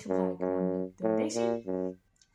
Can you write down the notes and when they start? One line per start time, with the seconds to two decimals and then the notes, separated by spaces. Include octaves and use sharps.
0.09 F#2
0.40 F#2
1.03 A2
1.34 A#2
1.66 F#2